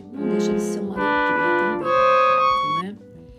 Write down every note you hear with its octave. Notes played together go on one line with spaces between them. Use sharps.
F3 G#3
D4 B4
D4 F4
C5 C#5 D#6
C#6